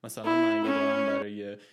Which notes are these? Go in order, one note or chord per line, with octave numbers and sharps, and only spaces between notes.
E4
C#4